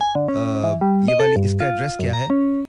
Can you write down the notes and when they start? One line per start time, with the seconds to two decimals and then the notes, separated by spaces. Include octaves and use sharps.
0.01 G#5
0.15 D3
0.28 C#4
0.63 E3
0.81 G3
1.08 D#5
1.20 A4
1.36 G2
1.60 F4
1.99 F#2
2.13 A#5
2.30 C#4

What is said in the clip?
आ, ये वाली इसका एड्रेस क्या है?